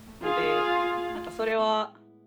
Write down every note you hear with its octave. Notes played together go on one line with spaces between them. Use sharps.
F4 G#4 F5